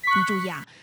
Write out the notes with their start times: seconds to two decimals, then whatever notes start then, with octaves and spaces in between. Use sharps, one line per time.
0.03 B6
0.07 C#6
0.11 F#6